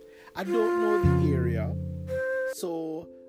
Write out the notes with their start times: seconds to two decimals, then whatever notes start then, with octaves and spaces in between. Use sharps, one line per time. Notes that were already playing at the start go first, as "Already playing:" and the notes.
0.47 F4
1.03 F2 C#3
2.09 C5